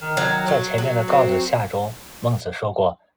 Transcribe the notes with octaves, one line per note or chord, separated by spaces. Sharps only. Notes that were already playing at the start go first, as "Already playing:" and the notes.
Already playing: D#3
F#3
F#3
F#3
C4